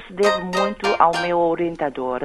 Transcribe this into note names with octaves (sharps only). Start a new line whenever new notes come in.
C5 D#5 A#5
C5 D#5 A#5
F4 A#4 D5 G5
F4 A#4 D5 G5